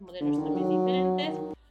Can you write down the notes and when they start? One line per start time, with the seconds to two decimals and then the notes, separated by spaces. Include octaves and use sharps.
0.20 D3
0.37 D#3
0.54 F#3
1.23 D#3